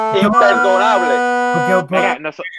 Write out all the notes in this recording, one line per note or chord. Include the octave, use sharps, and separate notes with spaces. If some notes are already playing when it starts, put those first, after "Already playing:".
Already playing: A3 A4
B3 B4
B3 B4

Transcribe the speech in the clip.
Imperdonable. Porque, porque Mira, noso-